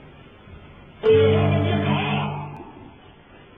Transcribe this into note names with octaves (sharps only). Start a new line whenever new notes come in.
G2 D3 G#3 A4